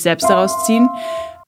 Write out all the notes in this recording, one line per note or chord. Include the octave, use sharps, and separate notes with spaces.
E5 F5 C6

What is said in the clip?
selbst daraus ziehen.